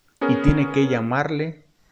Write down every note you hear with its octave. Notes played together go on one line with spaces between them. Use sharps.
B3 C#4 G#4 A#4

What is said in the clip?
y tiene que llamarle,